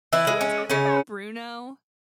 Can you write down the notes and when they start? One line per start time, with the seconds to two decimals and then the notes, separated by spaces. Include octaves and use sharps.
0.13 E3 E4
0.27 G#3
0.41 C#4
0.70 C#3 C#4